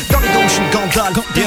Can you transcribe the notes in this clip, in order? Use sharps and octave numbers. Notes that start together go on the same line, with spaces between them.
G2 D#3 F#3 G4
A4